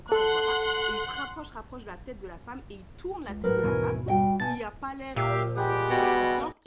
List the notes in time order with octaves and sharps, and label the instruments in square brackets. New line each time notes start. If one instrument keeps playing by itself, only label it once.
[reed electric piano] A4 [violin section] F#5 C6 F#6
[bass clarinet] C#2
[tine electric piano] A1 F#3 [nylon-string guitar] A2 B4 [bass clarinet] A#4
[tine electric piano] D#2 G#2 B2 [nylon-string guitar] E3 C#4
[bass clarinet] G3 [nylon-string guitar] F#4 D#5 G5
[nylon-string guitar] B2 [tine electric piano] G#5 A5 A6
[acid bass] A#2 [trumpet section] G4 [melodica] E5 F5
[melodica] G3 G#3 F#5 [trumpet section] G4
[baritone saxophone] B2